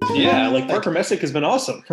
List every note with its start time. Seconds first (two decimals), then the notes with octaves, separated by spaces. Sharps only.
0.02 B4
0.09 A#4
0.17 C#4
0.24 F4
0.32 C4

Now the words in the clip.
Yeah, like Parker Messick has been awesome.